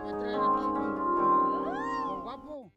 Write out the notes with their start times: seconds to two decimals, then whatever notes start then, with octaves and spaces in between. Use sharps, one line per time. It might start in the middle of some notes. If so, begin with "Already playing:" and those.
Already playing: G#2 C#5
0.13 D#4
0.33 D#3 G#3 C4 C#4
0.53 C4
0.75 G2 C#4
0.96 F4
1.16 D#3 G3 C4 C#4